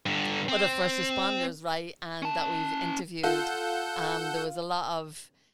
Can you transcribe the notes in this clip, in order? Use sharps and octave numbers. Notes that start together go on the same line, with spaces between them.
G2 D3
C4
C#4 A5
F4 A4 F#5 G6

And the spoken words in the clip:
other first responders, right, and that we've interviewed, um, there was a lot of